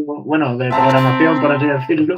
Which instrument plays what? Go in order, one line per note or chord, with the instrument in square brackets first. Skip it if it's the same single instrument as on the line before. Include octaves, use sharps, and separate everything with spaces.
[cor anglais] C4 [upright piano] E5 A5 A#5